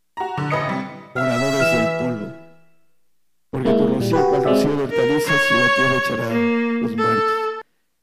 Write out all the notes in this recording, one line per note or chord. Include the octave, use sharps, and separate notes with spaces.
F#4 A#5
D3
A1 B4 D#5 C#7
C3 G3
E5 F6
E3 F6 E7
G#3 A#3 E4
A#2 G3
F#4 G4 B4
G#3 C4 D5 E5
A#4
C#5
A#3
A4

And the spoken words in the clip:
Moradores del polvo. Porque tu rocío, cual rocío de hortalizas, y la tierra echará los muertos.